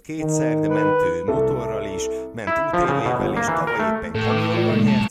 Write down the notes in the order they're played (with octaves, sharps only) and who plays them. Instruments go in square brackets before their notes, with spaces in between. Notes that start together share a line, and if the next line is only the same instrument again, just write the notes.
[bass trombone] D#3
[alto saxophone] B4
[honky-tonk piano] C2 A4
[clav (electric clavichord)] E4
F3
C#3
B2
G1
A#3
E3
A#4
A3
[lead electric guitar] A2 [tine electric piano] A4
[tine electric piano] B4 D6
F4 A4 D5
C3 G#3 A#3
[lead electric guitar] F#2 A5